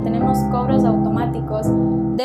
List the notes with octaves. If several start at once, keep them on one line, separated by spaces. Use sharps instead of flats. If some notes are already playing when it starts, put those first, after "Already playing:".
Already playing: C#2 C3 E3 G#3 G#4 C5
C#2 G4
C3 E3 G#3
C#2
C3 E3 G#3